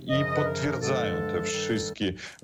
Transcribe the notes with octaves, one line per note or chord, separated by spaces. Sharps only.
F#2 C#3 F3 D#5
B4
A#4
G2 D3 F3 G#3 A4
G2 D#3 G3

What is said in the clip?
i potwierdzają te wszystkie